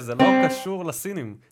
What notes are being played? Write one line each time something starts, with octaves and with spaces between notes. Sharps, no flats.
G3 C4